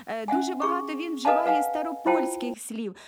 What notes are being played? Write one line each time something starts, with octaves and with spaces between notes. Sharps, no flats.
C#4 E5 F#5 G#5
G#4 C#6
A4 B4 D#5 F5 G#5 A5
B4 F5 F#5 G#5
E4 F4 C5 G5 A5